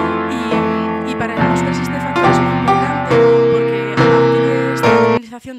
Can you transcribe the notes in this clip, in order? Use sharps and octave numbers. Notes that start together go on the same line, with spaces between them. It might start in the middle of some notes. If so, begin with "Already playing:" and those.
Already playing: F2 E3 A3 F4
F2 E3 A3
E2 C3 F3
F4
E2 C3 F3 G4
G4
C3 E3 A#3
C3 E3 A#3
A#2 A3 A#4